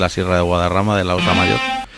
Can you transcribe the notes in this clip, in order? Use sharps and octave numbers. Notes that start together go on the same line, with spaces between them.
F3
A3
C4